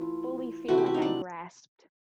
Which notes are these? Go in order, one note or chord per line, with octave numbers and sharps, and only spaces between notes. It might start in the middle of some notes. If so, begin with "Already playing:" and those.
Already playing: E3 A3 F4
C3 E3 A3 F#4
G4
F#4
D#4
D4